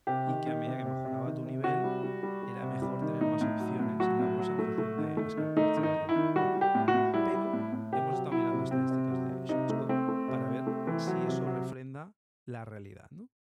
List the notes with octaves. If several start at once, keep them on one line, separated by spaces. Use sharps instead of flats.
C3 G4
D#3
D#3
C3
C3
C3
D#3
C3
C3 F#4
G3
G3
G3
G3
C3
G3
D#3
A2 D#4
A2
F#3
A2
F#3 F#4
A2
F#3
A3
A3
D#3
A3
D#3
A3 D#4
D#3
D#4
D#3
E4
D#3
G3 F#4
G3
G4
A2
F#4
A2
G3 E4
G3
A2
A2
C3 G4
F#3
F#3 E4
C3
C3 C4
C3
F#3
C3
C3 D#4
A3
A3 C4
A3
C3
C3
A3
E3
F#3
C3
F#3